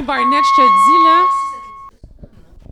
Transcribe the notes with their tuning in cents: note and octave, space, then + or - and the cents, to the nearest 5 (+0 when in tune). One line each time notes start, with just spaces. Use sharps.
C#6 -25